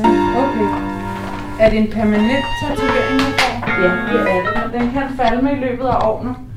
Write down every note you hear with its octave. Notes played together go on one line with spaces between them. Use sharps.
G2 F4 A#5
A#5
A4 C#5
A3 B3 F#4 C#5 F5
G#3 D#4
B4
D#5 E6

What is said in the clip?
Ikke? Okay. Er det en permanent tatovering, jeg får? Ja, det er det, men den kan falde med i løbet af årene.